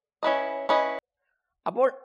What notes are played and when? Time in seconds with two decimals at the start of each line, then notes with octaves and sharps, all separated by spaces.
0.23 C#4 E4 B4 D#5
0.69 C#4 E4 B4 D#5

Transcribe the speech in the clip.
അപ്പോൾ